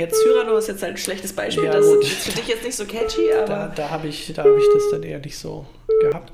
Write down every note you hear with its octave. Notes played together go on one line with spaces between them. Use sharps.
A4
G#4
A4
G#4
A4